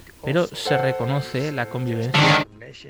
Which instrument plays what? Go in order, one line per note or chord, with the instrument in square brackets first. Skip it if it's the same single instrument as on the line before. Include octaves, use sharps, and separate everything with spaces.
[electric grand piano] A4 C5 F#5
[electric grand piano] G#2 D4 [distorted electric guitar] D3 D#3